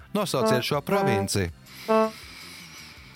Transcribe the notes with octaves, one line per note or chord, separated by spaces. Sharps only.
A3
G3
A3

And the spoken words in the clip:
Nosauciet šo provinci.